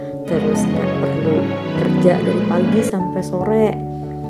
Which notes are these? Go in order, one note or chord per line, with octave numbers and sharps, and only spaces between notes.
F2 C#3 G#3 B3 D#5
F#2 C#3 F#3 C#5
G#2 F#3 C#4
F#2 D#3 F#3 B3 B4
A#2 F3 G#3
G#2 D#3 A#3 C#4 B4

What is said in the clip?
Terus nggak perlu kerja dari pagi sampai sore.